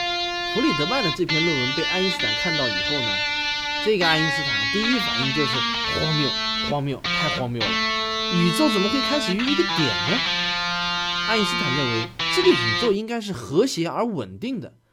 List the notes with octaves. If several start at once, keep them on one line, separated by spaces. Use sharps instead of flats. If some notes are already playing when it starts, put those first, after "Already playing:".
Already playing: F4
D4
D4
C#4
C#4
A#3
A3
A#3
A#3
A3
F3
G3
A3
G3
E3
F3
F3
E3
F3
E3
E3
F3